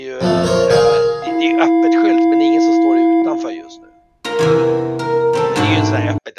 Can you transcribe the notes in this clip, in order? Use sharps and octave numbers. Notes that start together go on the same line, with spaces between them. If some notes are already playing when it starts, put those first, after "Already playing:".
F2 F3 A3
A#4 C5 C#5
G#4 A#4 F5 G#5
E4 F5
F4 A#4 A#5
E2 C3 E3
A#4
G3 C4 A4
G#2 B2 C4 D4 E4 F#4